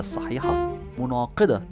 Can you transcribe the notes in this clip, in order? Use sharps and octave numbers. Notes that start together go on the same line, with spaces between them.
E4
F4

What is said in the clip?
الصحيحة مناقضة